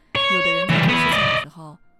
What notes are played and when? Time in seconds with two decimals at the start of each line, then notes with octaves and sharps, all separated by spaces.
0.16 C#5
0.69 E3 G3
0.89 B3 E4
1.13 D5 D#5